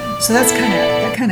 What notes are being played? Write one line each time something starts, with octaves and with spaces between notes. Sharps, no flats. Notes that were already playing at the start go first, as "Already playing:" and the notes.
Already playing: D5
B3 E4 A4
D5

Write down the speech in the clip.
So that's kind of that kind